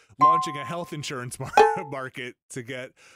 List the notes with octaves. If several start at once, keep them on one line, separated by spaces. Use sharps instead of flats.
F#5 C6
A4 G#5